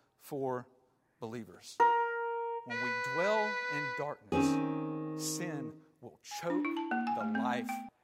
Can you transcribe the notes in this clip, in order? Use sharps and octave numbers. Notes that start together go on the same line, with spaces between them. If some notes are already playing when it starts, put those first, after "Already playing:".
A#4
B4
D#3 C4 C#4 G#4
G#5
D4
E4
A5
A#3
G#5
A3
C4
B3
G5